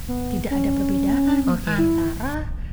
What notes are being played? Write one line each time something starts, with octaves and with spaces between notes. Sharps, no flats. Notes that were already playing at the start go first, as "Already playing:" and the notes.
B3
C#4
E4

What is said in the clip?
Tidak ada perbedaan Oke. antara